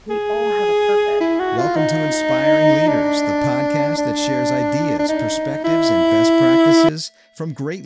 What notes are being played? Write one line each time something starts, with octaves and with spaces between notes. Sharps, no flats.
G#4
E4
F#4
F4
D#4
D4
D4
D4
D#4
E4